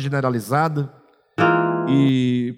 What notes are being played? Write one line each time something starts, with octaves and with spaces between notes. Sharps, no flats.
E3 G#3 A#3 F4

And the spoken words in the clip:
generalizada, e